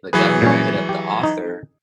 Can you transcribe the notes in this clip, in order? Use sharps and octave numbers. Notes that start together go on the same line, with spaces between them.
E3 F#3 G#4 B4
A#2 C#4
G4
D#4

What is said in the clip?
The governor hit up the author